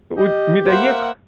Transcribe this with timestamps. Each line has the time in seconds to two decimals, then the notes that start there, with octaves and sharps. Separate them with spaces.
0.17 G4 D#5
0.66 A#3 B4 C5 E5 F#5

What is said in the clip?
У Медоек,